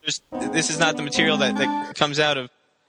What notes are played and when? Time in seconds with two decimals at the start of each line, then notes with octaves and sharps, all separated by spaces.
0.32 B3 C4 D#4
0.42 G#3
0.52 B3
0.73 B3 D4
0.93 B3
1.14 G#3 B3 C4
1.56 D4